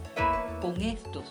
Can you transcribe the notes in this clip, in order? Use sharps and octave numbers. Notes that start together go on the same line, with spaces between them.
A#3 B3 E4 B4 C#5 E5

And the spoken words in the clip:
Con estos